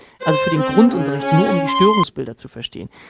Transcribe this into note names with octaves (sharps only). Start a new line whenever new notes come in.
C5
C4
C#3
C#4
C6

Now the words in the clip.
also für den Grundunterricht, nur um die Störungsbilder zu verstehen.